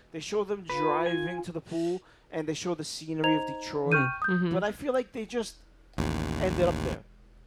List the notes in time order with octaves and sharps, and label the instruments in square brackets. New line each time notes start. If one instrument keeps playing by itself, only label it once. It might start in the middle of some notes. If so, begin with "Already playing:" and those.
[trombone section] F4 [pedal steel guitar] B4
[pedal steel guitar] G#5
[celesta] D#4 C5 D#5 A#5 G#6 F7
G5 C#6 F6 G6 D#7
D#6 G6
[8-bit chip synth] A1 D#2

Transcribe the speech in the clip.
They show them driving to the pool, and they show the scenery of Detroit. Mm-hmm. But I feel like they just ended up there.